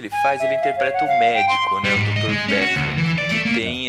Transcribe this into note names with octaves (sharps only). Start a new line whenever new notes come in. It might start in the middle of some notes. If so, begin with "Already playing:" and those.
G#5
E5
F5
C#5
F#5
F5
G5
C6
G3
G#2
D#5
G#3
C#4
F#4
D2
E3
D5
A3
A#3